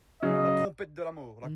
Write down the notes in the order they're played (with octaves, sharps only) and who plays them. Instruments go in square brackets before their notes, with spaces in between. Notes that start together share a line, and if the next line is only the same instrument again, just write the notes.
[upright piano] C#3 F#3 C#4 [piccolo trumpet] D#5